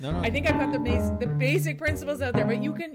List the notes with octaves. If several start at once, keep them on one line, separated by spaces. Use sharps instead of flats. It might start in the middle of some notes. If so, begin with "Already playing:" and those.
F#1 F2
G#1 C#3 D4
E2 G2 G#3
D3
F#2
C#3 G#3 B3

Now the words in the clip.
No, no, I think I've got the yeah. base the basic principles out there, but you can,